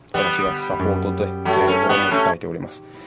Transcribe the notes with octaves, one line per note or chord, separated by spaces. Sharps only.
E3 G3 B3
D3
E2
F#2
F#3 A3
A3 C#4
G3 B3
A3 C#4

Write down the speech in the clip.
私がサポートで、えードラムを叩いております、